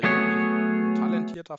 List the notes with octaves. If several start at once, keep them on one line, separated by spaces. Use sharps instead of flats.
F#3 A3 B3 G#4 C#5